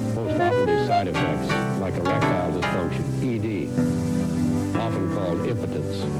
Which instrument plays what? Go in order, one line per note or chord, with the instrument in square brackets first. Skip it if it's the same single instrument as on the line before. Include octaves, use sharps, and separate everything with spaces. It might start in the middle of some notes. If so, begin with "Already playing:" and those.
[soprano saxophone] D#4
F4
B4
G#4
F5
[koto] D3 F3 G4 C#5 E5 F#5
F#4 G4 A4 D5
D#3 C#4
B2 F#3 D4 E4 A4
G3 C4 F4 G#4 D#5
[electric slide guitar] E2
E3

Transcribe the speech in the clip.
post-operative side effects like erectile dysfunction, ED, often called impotence.